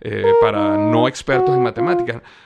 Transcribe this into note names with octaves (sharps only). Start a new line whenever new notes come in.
A#4
D#4
F#4
F4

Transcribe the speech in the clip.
para no expertos en matemáticas.